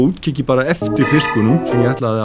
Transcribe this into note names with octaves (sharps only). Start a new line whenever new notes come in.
A2 D#4 G#4
C#3 A#3 A5 B5 D#6
C4 E4 F#4
G4 A#4 D5